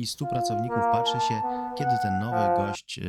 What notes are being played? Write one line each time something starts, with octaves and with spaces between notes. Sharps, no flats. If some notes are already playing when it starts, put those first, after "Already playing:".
F4
A#3
A5
B3
F#5
F3